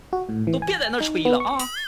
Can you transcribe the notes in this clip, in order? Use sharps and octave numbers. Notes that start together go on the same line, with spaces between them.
F#4
A2
E3
G#5
D#4
B3
C#6